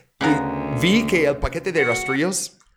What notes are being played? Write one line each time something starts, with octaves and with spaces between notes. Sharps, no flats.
D2 C#3 B3 A#4
F#4 F#5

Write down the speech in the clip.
y vi que el paquete de rastrillos,